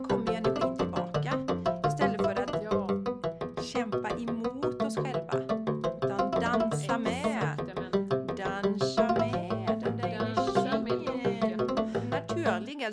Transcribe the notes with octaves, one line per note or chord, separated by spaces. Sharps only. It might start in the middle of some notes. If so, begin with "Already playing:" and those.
Already playing: C4
C2 B4
F3 A4
C3 A4
D4
C4 E4
F2 D4
F3 D4
D3 D4
C4
F2 D4
F3 E4
D3 F4
G2 F4
G2 E4
B3
D4
E3
G2 C5
G2
B3
E3
E2
E2
B3
B2
E2 D5
E2
B3
B2
A3
D2
E3
C3
A3 D5
D2
E3 C5
C3
C4 F4
F2 E4
D4
A3
E4
D3
C4
F2
A3
D3
E2
E2
G3
C3
E2
E2
G3
C3
A3 E4
F4
A1 E4
F3
A2
A3
A1
F3
A2
C4 F4
G4
C2 F4
A3
B2
C4
C2
A3
B2
C4
A3 D4
A1
E3
A2
A3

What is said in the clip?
kommer ju energin tillbaka. Istället för att Ja, kämpa emot oss själva. Utan dansa med. exaktamente. Dansa med den där Dansa, energin. De naturliga